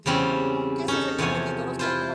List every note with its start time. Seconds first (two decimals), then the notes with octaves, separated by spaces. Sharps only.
0.06 E2 C#3 G3 C4 C#4
0.88 C#4 D#4 A4
1.18 E2 C3 F3 C#5 G#5
1.79 E4 F4 C5